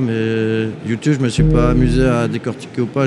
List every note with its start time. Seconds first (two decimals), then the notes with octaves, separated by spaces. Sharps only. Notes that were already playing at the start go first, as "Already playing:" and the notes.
1.38 F1 D#3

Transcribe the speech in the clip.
Mais YouTube, je me suis pas amusé à décortiquer ou pas.